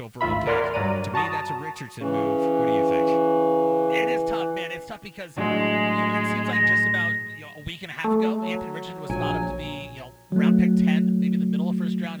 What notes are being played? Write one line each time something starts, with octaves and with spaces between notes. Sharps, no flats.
G#1 D2 F4 E5 B5
A#4 D5 F#5 G#5 C6 F6
G2 F#3 D5 A#5 D#7
F#4 A5 A#5 D#6
C#3 E3
A2 F#3 G#3 D4
A#6
A3
F#3
A#1 F#3 G#5
F#3 A3